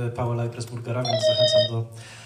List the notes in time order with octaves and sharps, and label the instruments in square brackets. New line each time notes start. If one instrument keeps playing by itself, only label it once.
[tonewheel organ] F5
E5
D#5